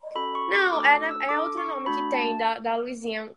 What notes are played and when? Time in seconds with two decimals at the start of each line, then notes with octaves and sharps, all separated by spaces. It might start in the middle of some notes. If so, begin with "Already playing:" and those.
0.15 C#4 F#4 A4 B5
0.35 C#6
0.54 D6
0.73 A3 D4 F#4 A4 D6
1.11 E6
1.29 D4 A4 D6
1.57 C#6
1.86 A3 D4 F#4 B5
2.14 A5